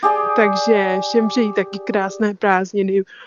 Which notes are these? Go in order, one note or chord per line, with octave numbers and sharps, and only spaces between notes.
G4 G#4 D5 G5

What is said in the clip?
Takže všem přeji taky krásné prázdniny,